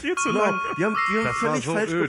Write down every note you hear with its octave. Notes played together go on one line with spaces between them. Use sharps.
C#6 F6 D#7
D6 E6 A#6 C7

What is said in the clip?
Zu Genau, lang. wir haben, wir haben Das völlig so falsch öde.